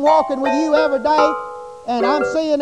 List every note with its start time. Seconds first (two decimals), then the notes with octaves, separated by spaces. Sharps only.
0.06 E5 G5 G#5 C6 C#6
0.44 C5 C#5 E5 A5
0.76 B4 C#5 F#5
1.18 A4 B4 G#5 C6 E6
2.00 G4 C5 D5 F#5 D6
2.18 B4 F#5